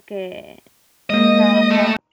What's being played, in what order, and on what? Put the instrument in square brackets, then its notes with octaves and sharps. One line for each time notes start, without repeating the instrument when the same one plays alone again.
[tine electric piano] G#3 A#3 [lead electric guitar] D#5
[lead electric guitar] A3